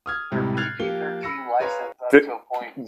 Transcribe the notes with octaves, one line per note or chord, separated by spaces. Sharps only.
D#6 F6 G#6
A2 C3 G3 G#3
F6 F#6 G#6 A6 C7 F7
F3 A#3 G4 G7
B5 E6 A#6 C#7
G#4 B4 C#5 F5 A#5 C6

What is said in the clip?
their PG-13 license up The- to a point.